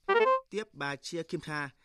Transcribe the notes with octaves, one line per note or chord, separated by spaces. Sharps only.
G4
A#4
A4
C5